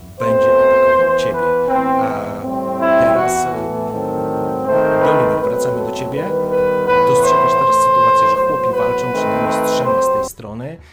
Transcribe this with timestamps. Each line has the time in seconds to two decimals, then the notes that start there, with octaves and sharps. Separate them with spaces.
0.20 B2 A3 C4 C5
0.94 E3 B3
1.32 B4
1.68 A2 E3 B3 C4
2.43 A2 G3 C4
2.80 E4
3.16 E3 B3 F#4
3.54 A4
3.90 D#3 F#3 C4
4.65 D#3 A3 C4 C5
5.02 B4
5.39 B2 F#3 A3 C4 B4
5.77 A4
6.13 D#3 G3 B3 B4
6.50 B4
6.87 A2 E3 B3 B4
7.24 C5
7.62 A2 E3 A3
8.35 A2 F#3 B3 C5
8.73 B4
9.10 D#3 A3 C4
9.47 B4
9.84 C3 F#3 C4 C5